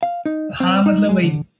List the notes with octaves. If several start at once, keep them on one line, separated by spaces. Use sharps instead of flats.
F5
D#4
C4
D#4
G#3
D3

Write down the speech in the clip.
हाँ मतलब वही।